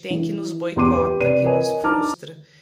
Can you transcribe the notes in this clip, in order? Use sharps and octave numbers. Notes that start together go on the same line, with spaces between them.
E3
E2 G4 C6 D6 D#7
G4 B4
C3 B4 D5 D#7
A#4 B4 C#5 D#5 G#5
D4 D#4 A5 A#5 D6 F6